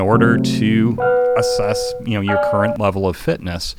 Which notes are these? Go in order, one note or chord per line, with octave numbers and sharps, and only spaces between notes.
C#2 C3 F#3 A3
B4 F#5 F6
D5 G#5 F6